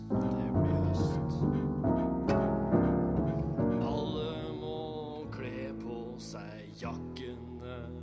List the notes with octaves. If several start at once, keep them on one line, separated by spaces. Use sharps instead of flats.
B1 B2 G3 C4
F#1 F#2 D3 F3
D#2 C#3 F3 A#3
D#2 D3 G3 B3
C2 C3 F3 A#3 D#4
C2 C3 E3 G#3 C#4
C#2 C3 F3 A#3 D4
D2 C#3 E3
A#2 F#3 A#3 D4